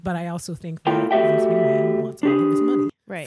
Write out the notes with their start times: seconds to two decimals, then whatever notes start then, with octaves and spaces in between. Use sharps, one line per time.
0.87 A3 E4 F4 A#4 G5
1.11 A3 F#4 G4 E5 G5
2.23 D4 G4 G#4